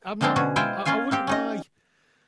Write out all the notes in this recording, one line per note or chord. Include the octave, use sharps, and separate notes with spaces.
D3 F3 G#3 A#3 C4 D4
B2 D3 C#4 F#4 G#4
G#3 E4 F4 C5 G5 G#5
A#3 C#4 F4 F5 G#5
A#3 C4 G4
C#4 D#4 D#5